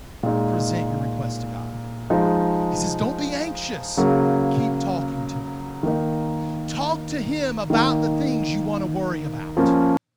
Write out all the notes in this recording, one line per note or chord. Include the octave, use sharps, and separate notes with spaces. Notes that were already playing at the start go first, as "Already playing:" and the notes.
A#2 G#3 D#4
F3 G#3 D#4
C#3 F#3 A#3
D#3 A#3 D#4
D#3 A#3 D#4
F3 A#3 C#4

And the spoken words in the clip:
present your request to God. He says, Don't be anxious keep talking to him. Talk to him about the things you want to worry about.